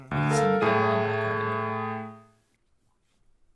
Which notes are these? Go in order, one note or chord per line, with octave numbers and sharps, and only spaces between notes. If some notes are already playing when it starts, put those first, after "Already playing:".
D2
A4 A#4 F5
A2 A3 G#4 D#7